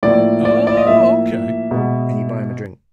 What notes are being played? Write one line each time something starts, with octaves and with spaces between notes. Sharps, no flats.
A2 F3 A#3 D5
D5
D5
D#5
A2 F3 A#3 E5
B2 G#3